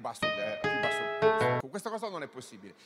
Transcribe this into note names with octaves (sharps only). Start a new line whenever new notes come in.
D#5
G#4
E5
A3
B2